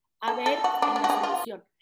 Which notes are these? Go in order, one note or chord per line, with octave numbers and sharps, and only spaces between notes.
A4
A4
F#4
D4
D4
F#4
G#4
F4